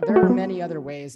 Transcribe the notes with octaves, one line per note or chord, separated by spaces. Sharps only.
A#4
A3
F#4
F#3
B3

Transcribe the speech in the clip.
There are many other ways.